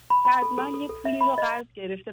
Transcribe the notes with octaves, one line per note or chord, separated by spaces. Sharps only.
B5
B5
A4
A4
A4
A4
E5
B5
D#5